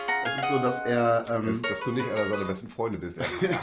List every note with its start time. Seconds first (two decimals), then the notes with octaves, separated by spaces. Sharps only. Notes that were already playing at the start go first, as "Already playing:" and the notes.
Already playing: C#4 F4 G#4
0.08 F#5 A#5
0.25 F5 G#5
0.38 F5
0.43 D#5 F#5
1.64 A#4 C#5
1.81 B4
1.99 C#4 F4 G#4 B4
2.16 A#4 C#5
2.33 B4 D#5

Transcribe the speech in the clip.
Es ist so, dass er, ähm, Dass, dass du nicht einer seiner besten Freunde bist.